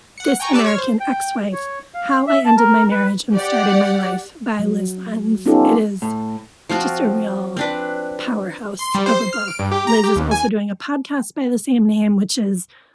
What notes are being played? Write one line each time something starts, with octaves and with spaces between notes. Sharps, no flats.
F#5 C#7
G5 G#5 A#5 C#6
G4 B4 D5 A5 D6 E6
C#5 C#6 F6
C5
G5
C#5
F5
E5
A5
A#4
B4
G4 D5 F#5
F#3
B3 C#4 D#4 F4 G4 A4
A2
F3 C4 F4 F#4
C4 D4 B4
C6
G3
C5
C7
F6
D7
G2
G4
A#5
G4
D#2
G#5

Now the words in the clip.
This American Ex Wife How I Ended My Marriage and Started My Life by Lyz Lenz. It is just a real powerhouse of a book. Lyz is also doing a podcast by the same name, which is